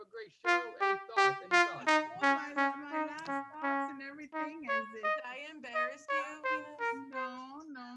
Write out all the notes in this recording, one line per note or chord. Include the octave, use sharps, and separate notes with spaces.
F4
G4
G4
F4
D#4
C#4
C#4
D#4
C#4
C#4
D#4
C#5
D#5
D#5
C#5
C5
A#4
C5